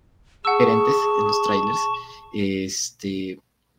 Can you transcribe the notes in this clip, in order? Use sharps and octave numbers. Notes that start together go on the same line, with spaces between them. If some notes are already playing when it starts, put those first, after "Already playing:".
G#4 F#5 A5 C#6 E6